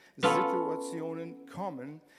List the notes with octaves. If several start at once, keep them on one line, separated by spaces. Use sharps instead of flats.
B3 C#4 F4 A4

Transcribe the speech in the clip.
Situationen kommen,